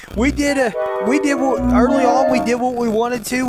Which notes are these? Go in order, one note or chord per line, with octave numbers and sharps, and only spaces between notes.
B1
B4 G5
G4 A4 B4 D#5 C#6
E4 C#5 D5
A#1 B3
C#4 D#4 C#5 D#5 F5 A5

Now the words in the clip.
we did a we did what, early on. We did what we wanted to.